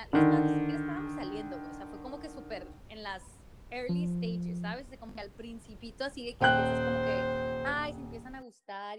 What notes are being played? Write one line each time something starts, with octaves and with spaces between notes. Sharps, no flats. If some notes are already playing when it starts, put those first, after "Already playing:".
D3 D#3
F3
D#1 C5 G5 F#6